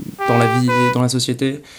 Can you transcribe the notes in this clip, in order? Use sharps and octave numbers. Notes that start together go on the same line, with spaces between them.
G4
B4